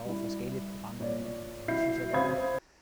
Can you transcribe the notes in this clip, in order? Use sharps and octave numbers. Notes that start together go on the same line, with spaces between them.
G3 E4
A#2 C#5 D5
F#3 E4 E5 G6 C7
C#3 C4 F5 B5 D#6 G#6